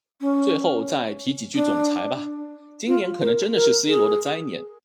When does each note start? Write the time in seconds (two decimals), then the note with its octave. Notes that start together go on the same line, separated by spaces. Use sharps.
0.21 C#4
1.55 D4
2.87 F4
3.21 A#4
3.55 A#4
3.88 G#4